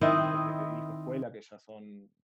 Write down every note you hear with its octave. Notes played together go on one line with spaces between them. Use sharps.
D#3 C4 E4 D#5